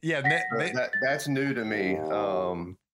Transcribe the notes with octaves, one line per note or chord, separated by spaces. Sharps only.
F#5 A#6 B6
A6
D#2